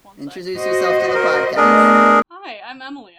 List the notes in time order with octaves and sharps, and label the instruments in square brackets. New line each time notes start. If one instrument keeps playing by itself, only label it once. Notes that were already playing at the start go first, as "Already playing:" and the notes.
[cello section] F#4 C5 D#5
[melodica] A#4
[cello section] A3 B3 D#5 [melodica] D4 G#4 A#4